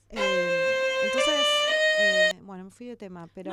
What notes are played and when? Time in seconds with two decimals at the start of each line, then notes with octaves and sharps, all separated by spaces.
0.16 C5
1.18 D5
1.68 D#5